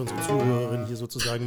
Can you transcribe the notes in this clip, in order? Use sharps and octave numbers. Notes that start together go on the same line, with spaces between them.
F#2
E3
G#3
B2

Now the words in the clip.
unsere Zuhörerin hier sozusagen